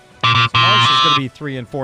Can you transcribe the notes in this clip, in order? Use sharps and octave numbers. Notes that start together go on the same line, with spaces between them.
A#2
A#2
A#2
C3